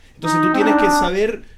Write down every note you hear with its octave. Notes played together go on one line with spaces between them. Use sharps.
D#4
C4
D4